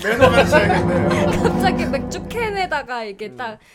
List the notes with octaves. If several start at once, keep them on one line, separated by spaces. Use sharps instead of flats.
G#1 E2 G2 F3 B3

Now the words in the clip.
매너 가르쳐야겠네. 어. 갑자기 맥주 캔에다가 이게 딱